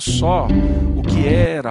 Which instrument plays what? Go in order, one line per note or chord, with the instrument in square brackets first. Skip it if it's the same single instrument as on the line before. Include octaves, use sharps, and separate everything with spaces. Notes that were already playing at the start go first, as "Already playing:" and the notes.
[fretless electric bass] E1 F2 B2
F#1 C#2 G3 D4
A1 G2
F1 G#2 C4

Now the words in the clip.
só o que era